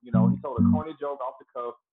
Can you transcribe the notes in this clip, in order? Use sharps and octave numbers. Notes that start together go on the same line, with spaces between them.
B2 F#3 A#3
G2 F#3 A#3